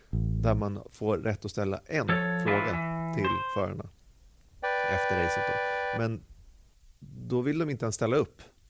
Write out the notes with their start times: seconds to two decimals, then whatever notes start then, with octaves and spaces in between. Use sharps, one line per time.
0.13 A1
2.09 F3 A4 C#5
2.46 D3 E3 F#3 E4 F4 B4
2.73 E3
3.24 C5
4.63 B4 D5 G5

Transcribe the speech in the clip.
Där man får rätt att ställa en fråga till förarna efter racet. Då. Men då vill de inte ens ställa upp